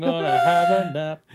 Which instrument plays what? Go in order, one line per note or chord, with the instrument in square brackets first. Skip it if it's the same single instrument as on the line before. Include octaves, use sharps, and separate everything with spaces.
[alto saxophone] G4
F#5
F5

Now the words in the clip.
gonna have a nap.